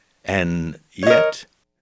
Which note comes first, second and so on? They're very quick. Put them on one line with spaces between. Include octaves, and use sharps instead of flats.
C#5 D#5 A#4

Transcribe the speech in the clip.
And yet